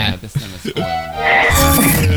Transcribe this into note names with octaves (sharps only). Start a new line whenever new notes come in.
E5 F#5
A#4 D#5 F5 G5
C#4 D6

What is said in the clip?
Hát ezt nem, ezt komolyan mondom.